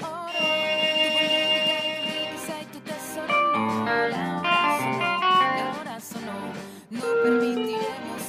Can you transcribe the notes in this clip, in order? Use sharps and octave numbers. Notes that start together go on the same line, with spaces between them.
D#4 F7
D5
A2
A#3
F2
F4
D4
C3
F4
F#4
C4
A#4
B3
A4
A5